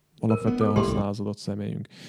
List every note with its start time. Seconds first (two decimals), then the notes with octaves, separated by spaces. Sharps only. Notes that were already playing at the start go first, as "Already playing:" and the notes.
0.30 A#4
0.47 B3
0.61 A4
0.76 A2 D3 G#3 G4 C6
0.87 B1 G2